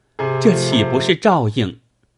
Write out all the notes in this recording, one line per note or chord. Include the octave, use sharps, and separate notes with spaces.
C3 G#4
F3 A3
C3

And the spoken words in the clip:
这岂不是照应？